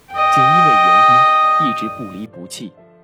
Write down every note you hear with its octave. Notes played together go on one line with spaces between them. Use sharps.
D#5 G5